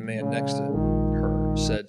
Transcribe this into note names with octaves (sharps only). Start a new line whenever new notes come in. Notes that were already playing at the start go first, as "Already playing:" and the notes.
Already playing: A#2 F3 G#3
C#3
A#1 A#2 D#3 G#3